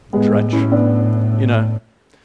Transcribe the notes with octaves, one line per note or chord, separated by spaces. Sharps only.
A2 G#3 B3
C#4 E4
B3 D4